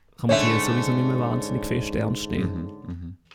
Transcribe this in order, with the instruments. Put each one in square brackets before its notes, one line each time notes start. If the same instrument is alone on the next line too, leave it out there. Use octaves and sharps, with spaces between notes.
[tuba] G#2 [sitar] D3 A3 C#4 [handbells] C#5 E5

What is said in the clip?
kann man die sowieso nicht mehr wahnsinnig fest ernst nehmen.